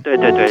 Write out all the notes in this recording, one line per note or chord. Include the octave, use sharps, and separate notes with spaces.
A#2 F3 A3 C4 F#4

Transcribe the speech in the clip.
对对对。